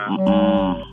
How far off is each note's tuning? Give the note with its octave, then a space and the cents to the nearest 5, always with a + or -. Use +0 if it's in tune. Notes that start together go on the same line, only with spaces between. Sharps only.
F#3 +45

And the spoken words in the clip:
Mm-mm.